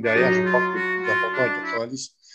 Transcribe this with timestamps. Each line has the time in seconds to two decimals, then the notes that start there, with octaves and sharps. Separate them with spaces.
0.04 D4
0.15 F#3 D#4
0.45 F4
0.75 F#4
1.03 F4
1.33 D4
1.63 E4